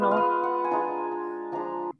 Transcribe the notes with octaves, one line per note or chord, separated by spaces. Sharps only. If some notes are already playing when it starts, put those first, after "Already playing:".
Already playing: G#3 B3 F4 B4
F5
D#5
F#5
G#5
G#3 D4 F4 A#5
A#5
F3 G#3 D4 A#5